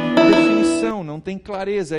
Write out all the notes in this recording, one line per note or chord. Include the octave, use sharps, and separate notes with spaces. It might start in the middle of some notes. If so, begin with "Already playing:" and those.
Already playing: E3 B3 D4
E4
E4